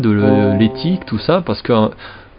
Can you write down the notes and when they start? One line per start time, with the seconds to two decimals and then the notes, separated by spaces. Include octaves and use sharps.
0.21 C3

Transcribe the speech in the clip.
de l'éthique, tout ça, parce que euh,